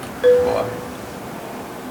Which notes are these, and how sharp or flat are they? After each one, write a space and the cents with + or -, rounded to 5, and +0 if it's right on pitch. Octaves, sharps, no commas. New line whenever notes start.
B4 +5